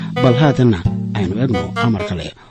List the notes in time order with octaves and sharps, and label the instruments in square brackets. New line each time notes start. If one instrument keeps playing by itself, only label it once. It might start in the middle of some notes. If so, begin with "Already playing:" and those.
Already playing: [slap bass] A2 E3 G#3 C4
[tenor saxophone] B3
[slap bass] A2 F#3 A3
[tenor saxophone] B3
A#3
G#3